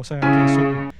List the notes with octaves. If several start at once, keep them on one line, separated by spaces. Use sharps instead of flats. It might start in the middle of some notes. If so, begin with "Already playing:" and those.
C#3 C#4 E4 G#5